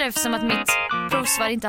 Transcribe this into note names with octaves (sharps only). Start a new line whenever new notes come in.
D#4
G#3 B3 C#4 D#4 G#4
G#4 A#4 C5 D#5 F5
F3 A#3 D6 F#6
D#3 F#3 C5 B5 D6
C#4 C5 C#5 A5